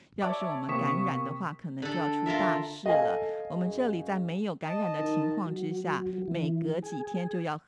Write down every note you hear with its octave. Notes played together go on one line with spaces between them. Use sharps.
C#5 D5 E5 A5 D6
C3 A#3 C#6 D#6 B6 E7
D3 A4
F4 A4 A#4 E5
A4 D#5 F5 G#5
F#2 G#4
D#5 A5
D#3
F#3
E3
G#4